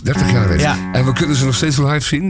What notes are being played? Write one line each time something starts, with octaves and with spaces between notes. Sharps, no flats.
F#2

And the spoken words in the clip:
30 jaar reeds. Ja. En we kunnen ze nog steeds live zien?